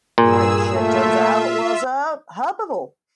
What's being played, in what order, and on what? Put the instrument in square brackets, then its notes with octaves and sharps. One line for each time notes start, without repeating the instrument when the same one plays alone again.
[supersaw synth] G2 G#4 E6 [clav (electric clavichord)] A#2
[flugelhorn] A3 [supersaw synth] F4 E5